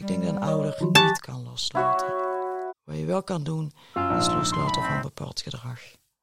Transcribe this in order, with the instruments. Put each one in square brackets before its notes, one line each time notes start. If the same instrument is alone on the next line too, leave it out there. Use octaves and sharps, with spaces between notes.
[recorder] G3
[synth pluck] C#5 D#5
D#3 F3 F#3
[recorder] G4 [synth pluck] G#5 C#6 F#6 [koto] A5
[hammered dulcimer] E4 F#4 C#5
[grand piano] F#2 [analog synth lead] F4 [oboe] E6
[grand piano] A#1 G#2
[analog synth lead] C6
B5
[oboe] C4